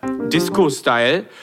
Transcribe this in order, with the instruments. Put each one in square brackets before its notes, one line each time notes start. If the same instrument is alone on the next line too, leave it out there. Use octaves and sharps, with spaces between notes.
[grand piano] C4 [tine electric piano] G4
[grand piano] A#3 [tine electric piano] D4
[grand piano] F3 [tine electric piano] G4
[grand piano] G3 [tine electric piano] G4